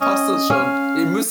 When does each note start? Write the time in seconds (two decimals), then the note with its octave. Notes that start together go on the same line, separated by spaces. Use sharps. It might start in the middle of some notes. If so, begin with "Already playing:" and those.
Already playing: C#4 D#5
0.50 C#4 F5